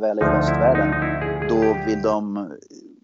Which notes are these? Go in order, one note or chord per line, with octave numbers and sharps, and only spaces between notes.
D2 D3 F3 D#4
E4
D#4
D#4
E4
G#4
G#4
G4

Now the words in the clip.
väl är i västvärlden då vill de